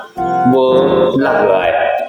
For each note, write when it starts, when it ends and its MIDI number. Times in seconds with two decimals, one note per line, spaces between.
0.17 0.53 36
0.17 0.53 53
0.17 0.53 58
0.17 0.53 65
0.17 0.53 78
0.68 1.06 32
0.68 1.06 39
0.68 1.06 45
0.68 1.06 50
0.68 1.06 53
1.21 1.60 31
1.21 1.60 70
1.21 1.60 75